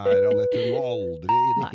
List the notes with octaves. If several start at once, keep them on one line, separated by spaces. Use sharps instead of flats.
B4
A#5